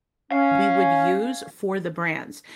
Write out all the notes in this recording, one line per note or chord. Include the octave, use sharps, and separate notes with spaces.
C#4 F5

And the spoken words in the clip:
we would use for the brands.